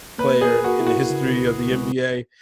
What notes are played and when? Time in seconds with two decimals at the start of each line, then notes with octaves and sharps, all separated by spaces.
0.18 A#3 B4
0.41 G#4
0.49 A#4
0.64 F#4
0.80 E4
0.87 F#4
1.10 C#3
1.40 C#2
1.71 G#3